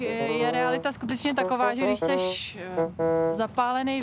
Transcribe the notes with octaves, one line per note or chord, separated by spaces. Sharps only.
G#2
C#3
D#3
D#3
E3
F#3
G#3
F#3
G#3
E3
F#3
E3
E3